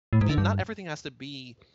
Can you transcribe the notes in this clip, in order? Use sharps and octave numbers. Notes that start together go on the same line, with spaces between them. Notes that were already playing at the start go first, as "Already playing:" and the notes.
A2
G#2
D3
G2